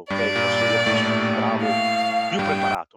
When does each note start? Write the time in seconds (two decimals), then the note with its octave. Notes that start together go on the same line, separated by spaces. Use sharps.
0.10 G2 G3 D5
0.36 A#2 A#3
0.61 A#2 A#3
0.86 A2 A3
1.62 F5
2.38 G2 G3 G5